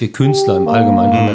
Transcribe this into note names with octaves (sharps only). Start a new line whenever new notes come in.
G4
A#3